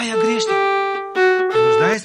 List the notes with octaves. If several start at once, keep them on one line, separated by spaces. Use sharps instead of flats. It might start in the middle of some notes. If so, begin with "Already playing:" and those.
A4
G4
F#4
A4